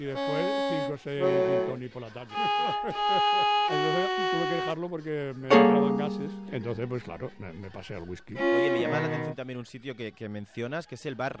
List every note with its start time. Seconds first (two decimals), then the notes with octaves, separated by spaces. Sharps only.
0.15 C#4
1.18 A2 F#3
2.32 G#4
2.93 G#4
3.70 F#4
5.50 G3 A#3 G#4 A4 C#5 F#5
8.37 C#4 F4
8.82 B2 D#3